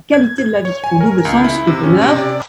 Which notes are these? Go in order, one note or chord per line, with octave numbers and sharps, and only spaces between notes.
G#6
G#6
C#5
G#5
A#4
C#2
E4
C3
C#4
C3
D5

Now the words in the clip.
qualité de la vie, au double sens de bonheur